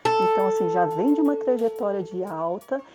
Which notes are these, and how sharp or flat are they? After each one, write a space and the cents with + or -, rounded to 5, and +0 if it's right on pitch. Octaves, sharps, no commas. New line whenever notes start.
A4 +5